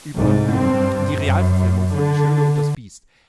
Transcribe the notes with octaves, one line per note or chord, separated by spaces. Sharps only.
C2 G#2
G2 C4
F#2
D3